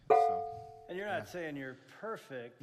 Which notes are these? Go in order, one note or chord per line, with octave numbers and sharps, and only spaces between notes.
A4 F5 F#5